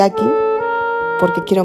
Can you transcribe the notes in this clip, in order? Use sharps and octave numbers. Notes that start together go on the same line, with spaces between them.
A4
A#4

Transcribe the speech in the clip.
aquí porque quiero